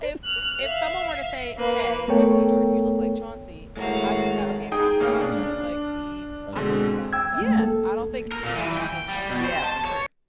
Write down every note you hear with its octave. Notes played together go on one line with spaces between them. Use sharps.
F6 F#6
E5 F5
A#3 B4
A3 B3 A4 A#4 C#5 G5
A2 G#3 F#4 A#4 F5
D#4 G#4 G5 D#6
A2 C#3 A#3 C#4 F5 F6
D4
D4
B2 D3 G#3 C4
G5 E6 G#6
G#3 A3
A#3 A4
A#4
A#2
E3
G5
G3
B2
C5
A5
C#5